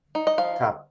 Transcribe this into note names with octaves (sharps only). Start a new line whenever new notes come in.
D#4
D#5
F3 F5